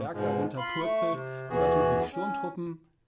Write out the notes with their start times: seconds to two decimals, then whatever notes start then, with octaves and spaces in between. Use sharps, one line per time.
0.14 G#2 B2 F3 G#3
0.57 F4 B5 C6
0.80 A3 C#6
1.11 C3
1.50 D#2 E3 B3 F#4 G#4
2.12 C#4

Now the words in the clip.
Berg darunter purzelt. Und was machen die Sturmtruppen?